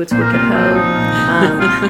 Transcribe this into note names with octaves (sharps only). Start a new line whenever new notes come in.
A#2 C5
A#4
C3 F4
F3 C4
F3 D#4
A#2
C3
F4